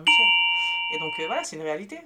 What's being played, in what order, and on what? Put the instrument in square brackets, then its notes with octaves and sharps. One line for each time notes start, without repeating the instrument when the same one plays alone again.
[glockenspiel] A#5 D7 F7 F#7